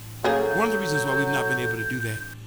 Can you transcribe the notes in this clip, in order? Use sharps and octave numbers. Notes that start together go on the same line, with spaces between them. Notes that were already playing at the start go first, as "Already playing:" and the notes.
C#3 F#3 A#3 G#4 A4 G6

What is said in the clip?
one of the reasons why we've not been able to do that